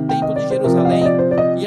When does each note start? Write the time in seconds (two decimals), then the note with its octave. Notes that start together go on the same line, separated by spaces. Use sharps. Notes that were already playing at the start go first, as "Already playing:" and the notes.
Already playing: C3 D#3
0.09 G5
0.22 D#5
0.36 D5
0.50 C5
0.64 C3 F3 A#4
0.77 D5
0.85 F5
0.91 D#5
1.01 D#5
1.05 D5
1.19 C5
1.31 D5
1.38 D#5